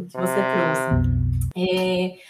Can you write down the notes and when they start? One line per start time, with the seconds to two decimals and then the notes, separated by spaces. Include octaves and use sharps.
0.15 C3
0.91 B1 F2 B2